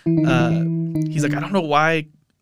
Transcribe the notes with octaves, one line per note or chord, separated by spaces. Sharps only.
E3 E4
D#3 D#4
E3 E4
E3 E4
E3 E4
D#3 D#4
D3 D4